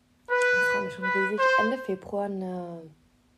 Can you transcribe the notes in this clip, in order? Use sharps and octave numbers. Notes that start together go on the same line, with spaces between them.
B4
B4
C5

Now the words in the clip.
ich freue mich schon riesig, Ende Februar eine,